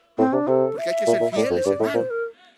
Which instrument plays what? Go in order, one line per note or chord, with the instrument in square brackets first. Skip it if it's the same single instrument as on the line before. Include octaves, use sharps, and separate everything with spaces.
[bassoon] A2 [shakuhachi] C4
[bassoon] C3 [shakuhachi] D4
[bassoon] C3 [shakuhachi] A4
[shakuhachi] E5
[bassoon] A#2
A#2
[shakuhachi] E5
[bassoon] A2 [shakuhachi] D5
[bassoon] F2 [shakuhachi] C5
[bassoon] G2 [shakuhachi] D5
[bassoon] A2 [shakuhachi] E5
[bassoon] A#2 [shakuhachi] C5
[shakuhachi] A#4